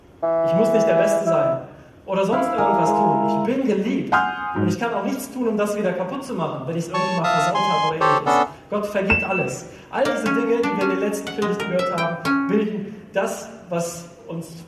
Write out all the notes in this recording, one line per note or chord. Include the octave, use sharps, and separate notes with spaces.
E3
E4
E4 F5
A#4 G#5 A#5
G#3
F#5 G#5 C6 D#6 F6 G6
G#2 F#3
C#5 A5 C#6
E5 F5 A5 D#6
G#5 C6
G4 A4 C5 C#5
B3 C#4 D4 A4
E7
A#3
C#4
D4
C#4
F#5
G#3
A#4
E5
G5
C#4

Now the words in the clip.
Ich muss nicht der Beste sein oder sonst irgendwas tun. Ich bin geliebt und ich kann auch nichts tun, um das wieder kaputt zu machen, wenn ich es irgendwie mal versaut habe oder ähnliches. Gott vergibt alles. All diese Dinge, die wir in den letzten Predigten gehört haben, bilden das, was uns